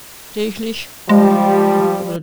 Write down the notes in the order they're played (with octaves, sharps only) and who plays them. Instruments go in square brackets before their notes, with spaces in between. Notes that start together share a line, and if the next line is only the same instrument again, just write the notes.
[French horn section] F3 G3 [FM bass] G#3